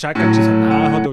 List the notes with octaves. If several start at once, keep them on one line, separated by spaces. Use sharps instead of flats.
A2 F#3
F#5